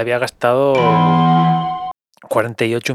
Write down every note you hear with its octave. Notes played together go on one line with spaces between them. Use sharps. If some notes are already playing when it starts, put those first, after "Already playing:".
E2 E3 F#5 B5 C6 D7